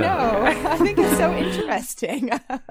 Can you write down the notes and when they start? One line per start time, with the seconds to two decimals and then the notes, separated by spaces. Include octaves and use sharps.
0.22 G#2 D3 G#3 B3 D4 G#4
1.02 G#2 F#3 G#3 B3 D4 G#4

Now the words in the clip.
know. I think it's so interesting.